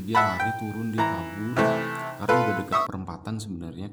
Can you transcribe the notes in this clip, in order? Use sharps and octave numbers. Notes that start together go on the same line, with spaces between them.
E5 F#5 A5 B5
G5
E3 A#5
C3 E3 A3
F4 A4 B4
E5 C#6 D#6 E6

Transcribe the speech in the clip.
Dia lari turun dia kabur. Karena udah deket perempatan sebenarnya.